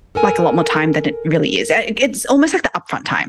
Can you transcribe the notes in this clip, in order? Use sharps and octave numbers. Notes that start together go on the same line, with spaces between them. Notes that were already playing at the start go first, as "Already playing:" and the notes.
A4 A#4 G#5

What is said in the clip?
like a lot more time than it really is. It's almost like the upfront time.